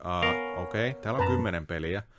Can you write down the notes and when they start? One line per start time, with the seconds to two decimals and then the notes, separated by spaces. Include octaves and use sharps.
0.22 B3 C#4 A#4 F5
1.19 F#2 B4 A5 A#5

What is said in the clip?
Uh, Okei, okay, täällä on kymmenen peliä.